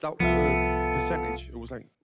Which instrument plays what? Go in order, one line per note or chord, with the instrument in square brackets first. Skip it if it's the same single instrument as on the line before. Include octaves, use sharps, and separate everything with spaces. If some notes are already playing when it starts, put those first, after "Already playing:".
[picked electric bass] C2 F3 [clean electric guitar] B3 [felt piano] F4 E5 [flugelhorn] A4